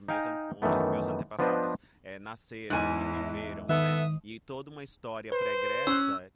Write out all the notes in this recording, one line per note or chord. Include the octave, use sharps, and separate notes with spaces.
D#4 D#5 F5 G5 G#5
F#2 D#3 E3 A3 B3
F3 B3 D4 B4 C5 D#5
E2 G#2 E3 G#5
D#3 B3 A4 E5 D#6
B4 C5
C#4 E6 F#6